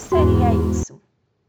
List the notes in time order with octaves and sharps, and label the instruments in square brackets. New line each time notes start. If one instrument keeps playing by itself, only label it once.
[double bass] E2 G#2 [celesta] F#4